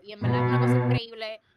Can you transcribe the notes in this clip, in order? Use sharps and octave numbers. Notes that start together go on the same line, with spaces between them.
B2